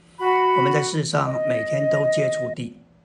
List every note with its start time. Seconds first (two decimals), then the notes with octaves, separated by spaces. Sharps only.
0.19 F#4 B5
1.25 D#5